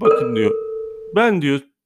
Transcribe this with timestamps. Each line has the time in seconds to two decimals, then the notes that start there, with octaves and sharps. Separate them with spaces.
0.05 A4
0.11 A#4